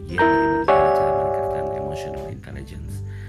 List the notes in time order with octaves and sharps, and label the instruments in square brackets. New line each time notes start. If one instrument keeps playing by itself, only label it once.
[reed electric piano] E4 A#4 A#5 G6
G4 C#5 D5 E5 F#5 G#5